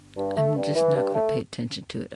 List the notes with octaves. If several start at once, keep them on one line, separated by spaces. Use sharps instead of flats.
G2
A3
G2
E3
G2
A3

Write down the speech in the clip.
I'm just not going to pay attention to it.